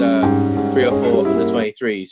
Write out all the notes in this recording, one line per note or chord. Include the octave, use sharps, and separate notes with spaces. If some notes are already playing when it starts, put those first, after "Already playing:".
Already playing: G3 C#4 G#4
G#2 G4 G5
G#2
C5
G#3 C#4 C#5
G3 G4
E4
A#3 A#4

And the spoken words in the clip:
uh, three or four under 23s